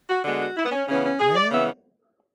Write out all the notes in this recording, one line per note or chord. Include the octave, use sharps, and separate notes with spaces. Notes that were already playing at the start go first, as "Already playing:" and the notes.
F#4
D3 G#3 B3 F#4
F#4
E4
B3
C#4
C#3 E3 B3 C#4
C#4
G#4
D5
C#3 E3 B3 E5